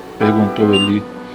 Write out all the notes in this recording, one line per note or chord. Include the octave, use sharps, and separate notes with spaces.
B3 E4 G4
C6
F7